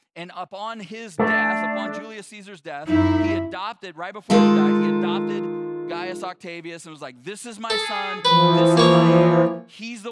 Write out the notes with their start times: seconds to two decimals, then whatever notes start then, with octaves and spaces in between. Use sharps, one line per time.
1.19 A3 D4 A4
2.87 F#2 D#4 E4 E5
4.30 D#3 G#3 F4 A4
7.70 G#4 A4
8.25 E3 F3 B4
8.77 A#3 C#5